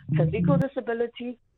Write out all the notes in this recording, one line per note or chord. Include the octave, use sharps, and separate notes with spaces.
C3 D#3
F2
D3 F3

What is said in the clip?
physical disability,